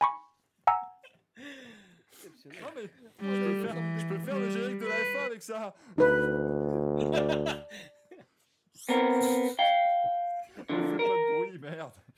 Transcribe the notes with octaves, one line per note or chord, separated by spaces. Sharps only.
G#5 B5 C#6
F#5 G#5 A#5 E6
G3
E3
G3
B4
D2 D#4 B4
D5
B3 C4 A#4
F5 G5
D3 F3
A#4